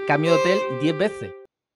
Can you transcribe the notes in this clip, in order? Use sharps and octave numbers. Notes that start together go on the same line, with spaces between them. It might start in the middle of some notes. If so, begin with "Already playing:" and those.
Already playing: G4
C5
G4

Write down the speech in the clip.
cambio de hotel 10 veces